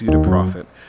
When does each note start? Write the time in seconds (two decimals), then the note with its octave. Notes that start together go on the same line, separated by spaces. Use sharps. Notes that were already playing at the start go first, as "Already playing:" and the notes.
0.08 D#2 D#3
0.26 F#2 F#3